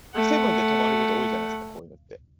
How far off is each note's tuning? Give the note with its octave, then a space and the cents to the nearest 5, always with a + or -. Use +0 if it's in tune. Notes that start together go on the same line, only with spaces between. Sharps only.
A3 +0 F#5 +10